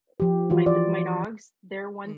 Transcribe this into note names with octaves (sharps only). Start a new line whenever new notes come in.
F3 G4
E3 F4 F#4
D5